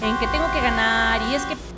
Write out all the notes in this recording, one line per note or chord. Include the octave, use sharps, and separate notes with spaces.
F#4 G4 C5 C6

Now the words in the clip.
en que tengo que ganar y es que